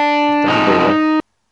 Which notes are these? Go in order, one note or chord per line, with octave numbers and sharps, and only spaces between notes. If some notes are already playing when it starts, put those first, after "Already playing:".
Already playing: D4
C3 F3 G#3 D#4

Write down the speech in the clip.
Está súper guay.